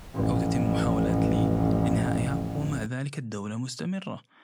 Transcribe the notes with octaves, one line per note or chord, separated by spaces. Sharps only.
A1 F2